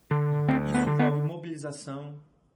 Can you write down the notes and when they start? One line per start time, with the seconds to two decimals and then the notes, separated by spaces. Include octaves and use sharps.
0.11 D3
0.48 D2 C4
0.74 B3
0.87 D3
0.99 B3